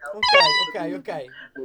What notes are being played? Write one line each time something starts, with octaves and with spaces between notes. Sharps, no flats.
B5
G#5
C#5
A#5
B5